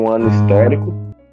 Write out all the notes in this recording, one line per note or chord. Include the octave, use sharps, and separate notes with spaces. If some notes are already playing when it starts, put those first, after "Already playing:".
G#2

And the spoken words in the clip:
um ano histórico